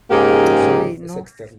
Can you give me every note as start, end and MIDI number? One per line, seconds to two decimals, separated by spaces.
0.11 0.88 44
0.11 0.88 49
0.11 0.88 58
0.11 0.88 63
0.11 0.88 67
0.11 0.88 68